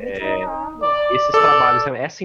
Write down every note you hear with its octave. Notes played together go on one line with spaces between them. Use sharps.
D#4
D5
A4 D5